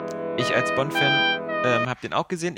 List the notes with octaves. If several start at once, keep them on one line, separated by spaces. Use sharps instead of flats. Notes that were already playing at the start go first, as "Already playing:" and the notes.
Already playing: G2 E3 G#3 B3 E4
D#5
G5
D#5